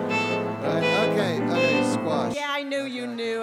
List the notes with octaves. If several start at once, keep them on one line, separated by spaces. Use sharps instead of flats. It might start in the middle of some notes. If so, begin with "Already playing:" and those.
Already playing: A2 F3 G#3 B3
A2 A4
F3 G#3 B3
A2
E3 G#3 C4
A2 B4
E3 G#3 C4
A#2
G3 B3 D4
A#2 C5
G3 B3 D4
A2
F3 A#3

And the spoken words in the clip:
Right. Okay. Okay. Squash. Yeah, I knew you knew.